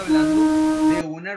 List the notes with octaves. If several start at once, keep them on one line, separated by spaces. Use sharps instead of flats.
D#4
D#4